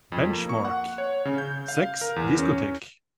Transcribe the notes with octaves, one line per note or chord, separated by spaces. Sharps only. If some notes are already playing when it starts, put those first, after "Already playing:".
F2
A#3
C#6
F#5
C#5
C#3
G6
F5
A#4
E2
C#4